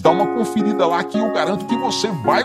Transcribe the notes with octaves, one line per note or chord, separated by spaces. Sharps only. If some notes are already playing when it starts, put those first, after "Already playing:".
C#4 F4 G#4 F#5
C#4 F4 G#4
C#4 F#4 D#5
G#5
C#4 F#4 A#5
B3 F4 G#4